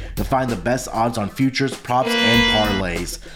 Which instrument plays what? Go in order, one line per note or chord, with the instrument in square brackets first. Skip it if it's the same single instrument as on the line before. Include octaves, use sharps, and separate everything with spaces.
[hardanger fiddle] A#3 B4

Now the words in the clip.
to find the best odds on futures, props, and parlays.